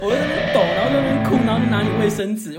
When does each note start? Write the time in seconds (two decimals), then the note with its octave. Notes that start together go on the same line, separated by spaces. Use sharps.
0.10 F2 C#5 D#5
0.22 C#5 D#5
0.35 C#3 D5 E5
0.38 E3
0.46 D5 E5
0.59 F2 D5 E5
0.83 C#3 E3
1.08 A2
1.33 E3 A3
1.57 A2
1.82 E3 A3